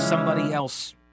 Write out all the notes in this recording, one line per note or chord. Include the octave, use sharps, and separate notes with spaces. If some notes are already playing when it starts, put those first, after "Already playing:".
Already playing: C#3 E3 F3 G#3 C#4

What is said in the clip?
somebody else.